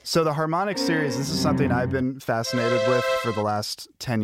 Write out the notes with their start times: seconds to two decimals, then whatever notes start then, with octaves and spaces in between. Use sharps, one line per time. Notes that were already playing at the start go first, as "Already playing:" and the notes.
0.74 B3 C#4 A#4 C5
1.24 C2 F#2 C3
2.40 C5 E5